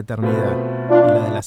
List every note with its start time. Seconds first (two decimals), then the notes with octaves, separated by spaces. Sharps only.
0.22 B2 A3 C4 F4 B4
0.89 D4 F4